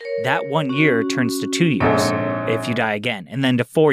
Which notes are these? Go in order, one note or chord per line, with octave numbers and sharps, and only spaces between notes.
A#4 C#5
C#4 F#4
A#1 G#2 C4 A4 C#5